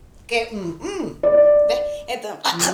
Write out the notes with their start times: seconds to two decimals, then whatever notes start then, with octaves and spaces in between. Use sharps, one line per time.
1.23 D5